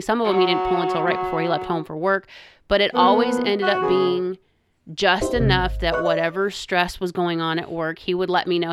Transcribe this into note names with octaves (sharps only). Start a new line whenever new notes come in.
F#3
F#3
F3 A#3 B3
F#4
C#3 B3 G#4
D#4 G4 C5 E5
G#1 C3
G#1
B4 D#5 E5 C#6 F#6
D5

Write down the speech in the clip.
Some of them he didn't pull until right before he left home for work. But it always ended up being just enough that whatever stress was going on at work, he would let me know.